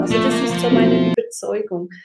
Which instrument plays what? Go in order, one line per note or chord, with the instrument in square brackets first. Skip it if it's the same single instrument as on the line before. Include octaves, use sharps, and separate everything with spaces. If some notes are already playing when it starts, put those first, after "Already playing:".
Already playing: [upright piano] F3 A#3 D4 F4
[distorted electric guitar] A3
A#3
F3
[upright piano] B2 F#3 A3 C4 E4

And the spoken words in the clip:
Also das ist so meine Überzeugung.